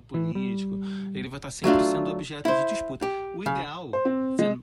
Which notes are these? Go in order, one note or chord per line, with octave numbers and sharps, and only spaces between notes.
E3
G3
F#3 A3 D4 F4
E4 C5
G4
C#3
C5
C4
G#3